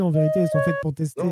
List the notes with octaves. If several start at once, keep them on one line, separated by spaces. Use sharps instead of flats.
D#5
C#5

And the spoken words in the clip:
En vérité, elles sont faites pour tester.